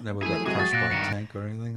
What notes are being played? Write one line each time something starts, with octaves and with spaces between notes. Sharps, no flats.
A3 E4 G#4 G#5
C3 F#3 G#3 G#4
F#4 A6
A#2 F#6 A#6 D7
G2 D#3 C#7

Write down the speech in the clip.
No, never got crushed by a tank or anything.